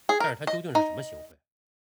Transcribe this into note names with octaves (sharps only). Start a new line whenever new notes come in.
G#4
A#4
D#5
D#4